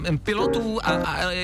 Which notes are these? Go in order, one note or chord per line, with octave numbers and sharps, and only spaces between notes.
C3 D#3 A#3 C#4
F3 C4 D#4